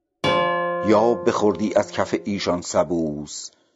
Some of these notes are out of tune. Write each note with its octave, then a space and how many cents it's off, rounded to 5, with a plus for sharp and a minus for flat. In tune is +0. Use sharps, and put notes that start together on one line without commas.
F3 +0 D5 -45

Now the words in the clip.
یا بخوردی از کف ایشان سبوس